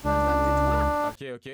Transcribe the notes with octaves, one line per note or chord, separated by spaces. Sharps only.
C#2 D4